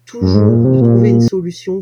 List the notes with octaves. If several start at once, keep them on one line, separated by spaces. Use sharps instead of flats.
F#2
G#2
A#2
C3
A#2